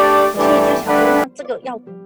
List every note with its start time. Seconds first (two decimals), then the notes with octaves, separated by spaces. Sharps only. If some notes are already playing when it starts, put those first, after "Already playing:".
Already playing: A3 D4 G4 D5
0.36 G2 E3 A3 G4 D5
0.85 G2 D3 A3 D4 B4